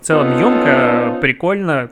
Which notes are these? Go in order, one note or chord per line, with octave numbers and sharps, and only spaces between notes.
B3 C#4 D#4 F4 A4 C5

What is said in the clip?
целом емко, прикольно,